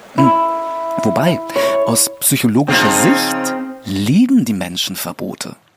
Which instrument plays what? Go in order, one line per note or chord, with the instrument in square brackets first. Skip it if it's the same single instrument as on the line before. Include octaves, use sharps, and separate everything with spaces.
[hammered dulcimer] E4
C#5
[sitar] C#3 F3 D#4 [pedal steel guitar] C4 F5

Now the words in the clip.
Hm. Wobei, aus psychologischer Sicht lieben die Menschen Verbote.